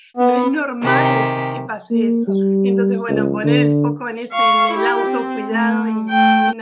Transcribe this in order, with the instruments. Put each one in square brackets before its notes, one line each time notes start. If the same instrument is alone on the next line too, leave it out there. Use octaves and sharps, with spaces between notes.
[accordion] B3
[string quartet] C3 D#3 G#3 G4
[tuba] A#3
G3
C#2
D3
[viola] F5 C#6
E4 G4
C4
A3
A3 G5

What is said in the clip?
no es normal que pase eso. Entonces, bueno, poner el foco en ese, en el autocuidado y en